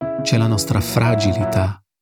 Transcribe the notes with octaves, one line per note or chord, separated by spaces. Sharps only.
C#3 E4
C#3
C#3
E3
A#2
F#3
F#3 E4
A#2
F#3 E4